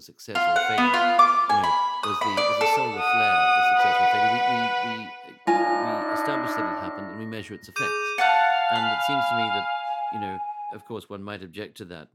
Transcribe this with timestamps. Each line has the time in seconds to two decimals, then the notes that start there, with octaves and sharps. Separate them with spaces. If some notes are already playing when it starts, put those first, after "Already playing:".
0.35 F4
0.56 F#5
0.78 B3
0.94 F4
1.19 D6
1.49 G#5
1.64 B5
2.03 D#6
2.21 B5
2.37 D5
2.61 A4
2.99 F#5 D#6
3.77 B4
5.47 A2 D4 D#4 F4 G#5 A#6
7.76 G#4 D6 G6 D#7
8.18 F5 F#5 A5 F#6
8.76 G#5 B5